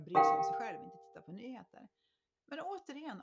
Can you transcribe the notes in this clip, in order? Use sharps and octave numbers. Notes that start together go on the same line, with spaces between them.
G4 A#4 F5 G5